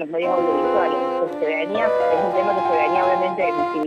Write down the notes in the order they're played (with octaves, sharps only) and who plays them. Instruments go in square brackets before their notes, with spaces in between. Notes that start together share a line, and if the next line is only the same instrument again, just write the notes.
[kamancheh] C4 [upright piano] D#4
[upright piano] F4
G#4
B4
C5
[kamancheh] D4
[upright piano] D5
[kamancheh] B4 [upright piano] D#5
[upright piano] F5
G#5
G5
[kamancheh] F4 [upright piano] G5
[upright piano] G#5
G5
G#5
G5
G#5
G5
G#5
G5
G#5
G5
[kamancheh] F4 [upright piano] F5
[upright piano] F5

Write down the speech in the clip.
los medios audiovisuales. Entonces se venía, es un tema que se venía obviamente